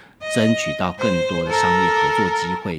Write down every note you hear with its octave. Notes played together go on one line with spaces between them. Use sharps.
D#5
C5
A4 A#4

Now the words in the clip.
争取到更多的商业合作机会。